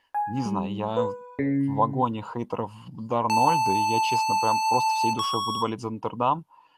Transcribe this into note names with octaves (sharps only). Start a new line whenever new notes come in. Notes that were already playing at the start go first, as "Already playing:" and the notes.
G#5
G3
B4
C#3
A5
C#6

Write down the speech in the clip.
не знаю, я в вагоне хейтеров Дарнольда, и я, честно, прям просто всей душой буду болеть за Нотр-Дам.